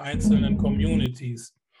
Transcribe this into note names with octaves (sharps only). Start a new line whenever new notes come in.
F1 A#3
G#3
F1 G3
G#3
F1
F1
A#3